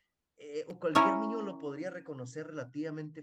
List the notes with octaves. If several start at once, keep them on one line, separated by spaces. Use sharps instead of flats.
C#4 E4 A#4 C#5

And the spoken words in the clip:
eh, o cualquier niño lo podría reconocer relativamente